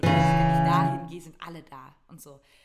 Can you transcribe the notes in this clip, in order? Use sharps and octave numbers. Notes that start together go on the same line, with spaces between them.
C#3 E3